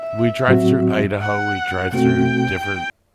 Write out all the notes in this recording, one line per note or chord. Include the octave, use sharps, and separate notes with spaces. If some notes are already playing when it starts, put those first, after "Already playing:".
Already playing: E5
A2 F#3 C4 F#4
F#5
B2 A3 C4 F#4 G5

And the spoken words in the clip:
We drive through Idaho. We drive through different